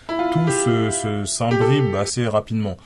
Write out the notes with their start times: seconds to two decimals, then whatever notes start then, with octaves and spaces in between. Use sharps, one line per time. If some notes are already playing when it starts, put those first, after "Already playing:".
0.09 E4
0.19 F4
0.47 G4
1.51 G4
1.61 A4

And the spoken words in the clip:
tout se, se s'imbribe assez rapidement.